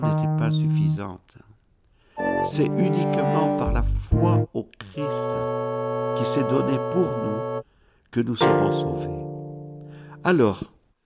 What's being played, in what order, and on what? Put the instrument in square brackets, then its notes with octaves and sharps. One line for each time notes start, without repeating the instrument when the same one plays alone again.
[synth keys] D#3
[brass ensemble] F#1 D5 A5
D3 G3
[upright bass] G1
[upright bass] A2 [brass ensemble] D#3 F4
[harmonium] B2 A4 C#5
[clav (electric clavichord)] D3 F3 F4 G4 A#4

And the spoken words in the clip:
n'était pas suffisante. C'est uniquement par la foi au Christ qui s'est donné pour nous que nous serons sauvés. Alors,